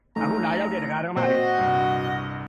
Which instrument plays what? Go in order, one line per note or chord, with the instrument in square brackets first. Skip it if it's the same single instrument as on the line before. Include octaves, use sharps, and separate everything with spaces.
[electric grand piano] A1 D#4 [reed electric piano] A3 [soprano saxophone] A#5
[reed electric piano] A#2 [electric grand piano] C4 C5 G5 [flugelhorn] F#4 [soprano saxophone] D#5
[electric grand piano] C2 G2